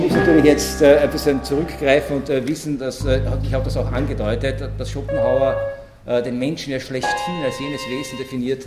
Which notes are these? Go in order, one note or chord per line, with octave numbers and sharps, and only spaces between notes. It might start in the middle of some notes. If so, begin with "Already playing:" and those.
C2 G4 G5 G#6
G#1
C#5
B4 C5 G#5 A#5